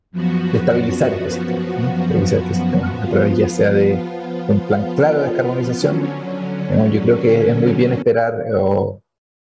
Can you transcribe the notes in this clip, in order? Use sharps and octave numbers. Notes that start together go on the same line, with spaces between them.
F#2 F3 B3 F#4
F3 B3 F4
D3 F#3 C#4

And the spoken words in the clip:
estabilizar este sistema, estabilizar este sistema a través ya sea de un plan claro de descarbonización. Yo creo que es muy bien esperar o